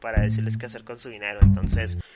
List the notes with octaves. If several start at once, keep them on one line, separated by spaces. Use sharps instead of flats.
A2
G2
E2
F2